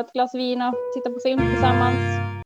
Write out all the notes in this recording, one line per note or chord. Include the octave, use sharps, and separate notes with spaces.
B4
D2 B2 A3 A#3 F4
G2 C3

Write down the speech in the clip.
ett glas vin och titta på film tillsammans.